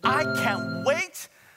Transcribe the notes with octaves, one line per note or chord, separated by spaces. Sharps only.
A2 C3 F6